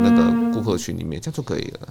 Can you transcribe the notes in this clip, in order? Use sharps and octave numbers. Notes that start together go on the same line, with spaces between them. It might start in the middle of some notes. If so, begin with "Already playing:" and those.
Already playing: A#3